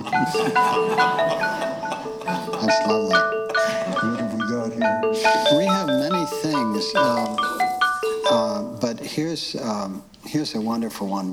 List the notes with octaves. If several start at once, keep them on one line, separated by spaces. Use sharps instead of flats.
F#5 A5 F#6
A4
F#5 B5 F#6
A4
F#5 B5 F#6
E5
A5 F#6
E5
A5 F#6
A4
E5 A5 F#6
A4
E5 A5 F#6
A4
E5 D6 F#6
A4
E5 D6 F#6
E5
D6 F#6
E5
D6 F#6
A4
E5 A5 F#6
A4
E5 A5 F#6
D5
A5 E6
D5
A5 E6
A4
D5 B5 D6 F#6
A4
D5 B5 D6 F#6
F#5
D6 F#6
F#5
D6 F#6
A4
D5 B5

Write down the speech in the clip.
opens. That's lovely. What have we got here? We have many things, um, uh, but here's um, here's a wonderful one